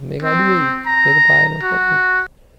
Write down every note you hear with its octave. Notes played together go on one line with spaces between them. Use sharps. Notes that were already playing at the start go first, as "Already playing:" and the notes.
C4
A#5
F#4